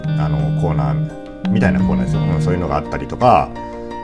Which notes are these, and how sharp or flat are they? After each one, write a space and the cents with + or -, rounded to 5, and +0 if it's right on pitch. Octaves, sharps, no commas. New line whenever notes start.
D#3 -10
F#3 +10
D#3 -15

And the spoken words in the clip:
あのコーナーみたいなコーナーですよ、うん、そういうのがあったりとか、